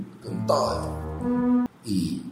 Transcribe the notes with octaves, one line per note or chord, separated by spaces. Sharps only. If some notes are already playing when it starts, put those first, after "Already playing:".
A2
D#2
B3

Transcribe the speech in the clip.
con todo. Y